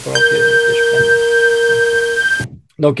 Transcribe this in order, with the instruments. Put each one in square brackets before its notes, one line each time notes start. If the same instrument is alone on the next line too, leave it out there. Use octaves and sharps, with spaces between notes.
[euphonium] A#4 [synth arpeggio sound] G6